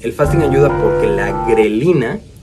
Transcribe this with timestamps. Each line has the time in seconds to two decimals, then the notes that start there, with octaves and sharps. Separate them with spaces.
0.24 F1 D3 C4 F4
0.69 A#4 B4
1.28 G4 A4